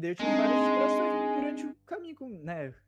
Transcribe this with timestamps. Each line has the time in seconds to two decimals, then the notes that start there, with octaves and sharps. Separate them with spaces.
0.20 G#3 C4 D4 D#4